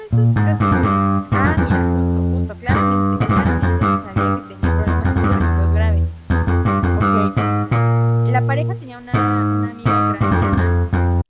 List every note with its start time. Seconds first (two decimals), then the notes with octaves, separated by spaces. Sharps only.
0.13 A#2
0.36 G#2
0.60 G2
0.71 F2
0.83 G2
1.32 G2
1.44 F2
1.57 E2
1.70 F2
2.69 F2
2.73 G2
3.20 G#2
3.29 G2
3.36 F2
3.45 E2
3.62 F2
3.81 G2
4.16 G2
4.63 E2
4.87 E2
5.04 F2
5.16 F2
5.23 G2
5.31 F2
5.40 E2
6.30 E2
6.47 F2
6.65 G2
6.83 F2
7.00 G2
7.37 G#2
7.71 A#2
9.14 G#2
9.86 G#2
10.21 G2
10.31 F2
10.41 G2
10.52 E2
10.57 F2
10.93 F2